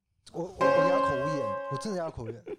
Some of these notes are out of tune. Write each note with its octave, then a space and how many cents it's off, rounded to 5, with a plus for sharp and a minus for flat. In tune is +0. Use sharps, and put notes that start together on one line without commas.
C#4 +0 C5 +0